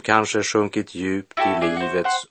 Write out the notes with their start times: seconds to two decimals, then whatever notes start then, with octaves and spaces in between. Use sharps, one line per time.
1.37 E4 F#4 G4 A4
1.62 D4 G#4
1.77 F#4 C5
2.04 C5 F#5 C6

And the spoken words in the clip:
kanske sjunkit djupt i livets